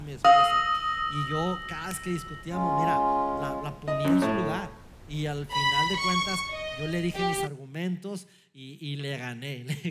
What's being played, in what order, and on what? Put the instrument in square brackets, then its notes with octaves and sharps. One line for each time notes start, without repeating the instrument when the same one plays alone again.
[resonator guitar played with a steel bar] F5 [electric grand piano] D#6 [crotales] E6 A#6 F#7
[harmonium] G#3 C#4 F4
[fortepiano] D#5
F#2
A2
[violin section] B5
C#6
D#5
G4